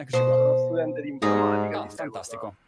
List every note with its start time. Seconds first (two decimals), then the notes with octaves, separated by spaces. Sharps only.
0.13 B2 C5
1.22 G#2 G3 D#4 G#4